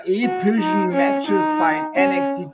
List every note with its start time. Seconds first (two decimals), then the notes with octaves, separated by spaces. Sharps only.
0.23 F#4
0.58 D#4
0.93 C#4
1.27 D#4
1.96 C#4